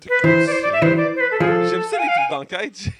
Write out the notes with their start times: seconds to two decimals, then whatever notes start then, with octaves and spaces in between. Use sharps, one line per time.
0.09 B4
0.24 E3 C5
0.47 D5
0.52 C5
0.62 D5
0.73 E5
0.82 E3 C5
0.97 D5
1.15 C5
1.20 B4
1.31 A4
1.40 F3 G#4
1.48 A4
1.93 F5
1.99 G#5
2.08 F5
2.18 G#5